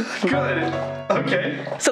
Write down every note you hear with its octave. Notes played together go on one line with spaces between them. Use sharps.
F#2 C#3 F#3 B3 D5 F#5
F#5
C#5 E5
C#3 E3 G#3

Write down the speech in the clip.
Good. Okay. So